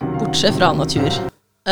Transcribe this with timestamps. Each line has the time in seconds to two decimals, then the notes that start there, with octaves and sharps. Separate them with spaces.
0.01 C#2 C3 D#3 F#3 F#5
0.14 F5
0.27 F#5
0.48 C#2 C3 D#3 F#3
0.96 C2 C3 F#3 C4 F5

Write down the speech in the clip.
bortsett fra natur.